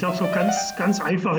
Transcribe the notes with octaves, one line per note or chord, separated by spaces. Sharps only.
E5
D5
D#5
F5
F#5
G5